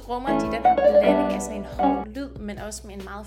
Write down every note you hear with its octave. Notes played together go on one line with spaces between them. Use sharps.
E3 A3 C#4
F#5
C#5
D5
D5
G3 B3 D4 E5
G3 C#4 F#5